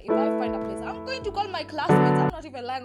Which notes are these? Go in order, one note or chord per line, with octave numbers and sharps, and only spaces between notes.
A3 E4 B4
D3 F#3 B3 D4